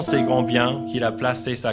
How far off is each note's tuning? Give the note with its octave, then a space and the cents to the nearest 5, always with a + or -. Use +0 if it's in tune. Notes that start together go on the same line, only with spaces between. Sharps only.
A#3 +0 E4 -5 F5 -5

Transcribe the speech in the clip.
ces grands biens qu'il a placé sa